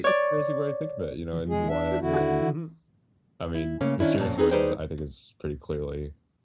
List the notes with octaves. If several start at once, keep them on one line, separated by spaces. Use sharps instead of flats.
C#5 D5
G#3 G#4
D4 E5
D3 E4 F#4
E4
C#3 A3 A#3 C#4
D#3 C#4 D4 E4
F2 A#2 C#4 A5
C4 D#4 G#4 B4
G3 D#4 G#4 B4 C5 G5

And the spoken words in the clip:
It's a crazy way to think of it. You know, in one, and I mean, mysterious ways is I think is pretty clearly,